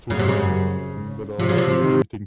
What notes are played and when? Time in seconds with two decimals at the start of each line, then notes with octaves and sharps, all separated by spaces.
0.10 F#2 C#3
0.19 C3
0.24 G#2 C#3
0.38 F#2
1.39 C3 F3
1.49 C#3 F#3
1.53 F3
1.58 C3
1.68 F3
1.83 D#3